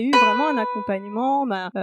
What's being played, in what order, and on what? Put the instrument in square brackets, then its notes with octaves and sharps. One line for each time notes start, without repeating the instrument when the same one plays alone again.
[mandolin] B4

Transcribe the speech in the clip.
eu vraiment un accompagnement bah,